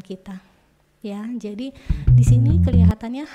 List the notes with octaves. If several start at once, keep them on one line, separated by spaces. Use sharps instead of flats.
D3
B2
A#2
F2
F2